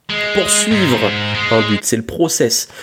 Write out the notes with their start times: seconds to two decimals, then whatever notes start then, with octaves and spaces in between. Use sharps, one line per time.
0.09 G#3
0.71 G#2
1.35 G#3